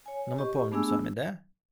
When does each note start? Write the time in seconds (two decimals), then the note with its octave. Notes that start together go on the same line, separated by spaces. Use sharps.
0.06 C#5 G#5
0.38 G4 D#5 C#6
0.72 A3 B3 D4 G#4 G#5 E6